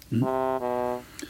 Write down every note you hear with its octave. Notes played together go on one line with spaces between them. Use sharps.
C3
B2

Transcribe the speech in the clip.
Mm.